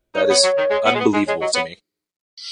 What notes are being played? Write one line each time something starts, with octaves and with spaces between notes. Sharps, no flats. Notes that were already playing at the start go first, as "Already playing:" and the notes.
D#4 C#5
B3
F#3
D#3
G#3
B3
G#3
B3
G#3
G#3 C#5
F#3 D#5
B3 C#5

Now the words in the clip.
That is unbelievable to me.